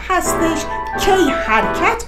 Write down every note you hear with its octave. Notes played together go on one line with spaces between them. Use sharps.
E2 B2 A3 E4 G4 C6
A5
B5
A5
B5
A5
E2 B2 A3 E4 G4 G5
F#5
E5
A4
E2 B2 A3 E4 G4 B4
C5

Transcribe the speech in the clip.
هستش کی حرکت